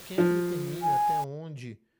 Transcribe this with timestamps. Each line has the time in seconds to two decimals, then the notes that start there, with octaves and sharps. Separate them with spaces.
0.18 F3
0.82 G#5